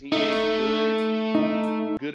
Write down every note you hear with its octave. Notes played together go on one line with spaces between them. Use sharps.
A3 D#4
D#4